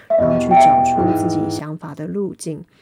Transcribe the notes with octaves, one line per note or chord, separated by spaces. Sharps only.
E5
E2 B2 G3 D#5
G5
E5
G#2 E3 G#3